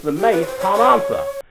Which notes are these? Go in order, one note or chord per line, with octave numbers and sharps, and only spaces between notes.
G4
B4
C#5
C5
C#5
C#5